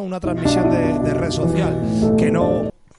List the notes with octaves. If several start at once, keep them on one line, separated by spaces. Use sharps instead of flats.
B1 E4
B1 D4
F#4
B2 E4
B2
B1
B1
E3
B1
A2
B1 A3 A4
E3 B3 B4
B1 D4 D5
D5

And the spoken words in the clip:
Una transmisión de, de red social, que no